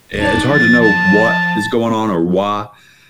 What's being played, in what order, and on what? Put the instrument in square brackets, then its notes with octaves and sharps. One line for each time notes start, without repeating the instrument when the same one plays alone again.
[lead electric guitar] D#4 D5 [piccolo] A5
[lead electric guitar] F3 [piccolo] A6
[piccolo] A5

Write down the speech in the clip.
Yeah, it's hard to know what is going on or why.